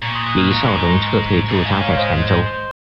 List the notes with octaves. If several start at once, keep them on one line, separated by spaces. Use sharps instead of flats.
A#2 A#5 C#6
C6 D#6
D#6 F#6
C#6 F6
G#2 A#5 C#6
G#5 C6
A#5 C#6
G#2
F5 G#5
C#5 F5
F5
C5 D#5
C5
C5
C5
C5